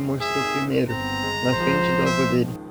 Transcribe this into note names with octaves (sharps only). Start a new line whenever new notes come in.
G#4 E5
G1 B3 C4 A#5
A1 F3 C5
E5